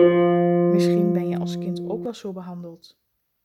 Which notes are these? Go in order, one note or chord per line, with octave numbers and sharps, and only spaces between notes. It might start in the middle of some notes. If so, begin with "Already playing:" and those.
Already playing: F3